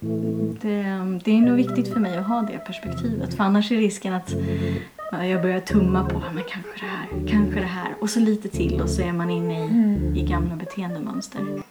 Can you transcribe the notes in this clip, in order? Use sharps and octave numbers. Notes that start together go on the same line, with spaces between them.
A2 E3 A3
E5
B2 G3 D#5
E5
E5
F5
E5
E2 C3 F3
F#2 C#3 F3 A3
D#5
D#5
D#2 C#3 F3 G#3 C#5
C5
C5
C5
A#4
B4
G#4
G#4
G4
G#4
D#2 D3 F#3 G4
G4
G#4
D2 C#3 F3 A3
A4
D2 D3 F3
C#5
D5
D#5
D3 G3 D5